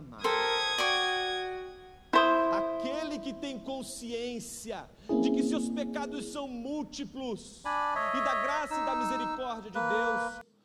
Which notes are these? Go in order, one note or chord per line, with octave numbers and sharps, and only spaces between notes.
G4 A4 A#4 C5 D#6 G#6
F#4 D5 G5 C#6
E4 C5 D#6
A#3 C4 C#4 E4 G#4
D4 D5 G#5 B5
C#5 D#5 E5
D#4 E6
A#3 B4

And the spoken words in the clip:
mais? Aquele que tem consciência de que seus pecados são múltiplos e da graça e da misericórdia de Deus,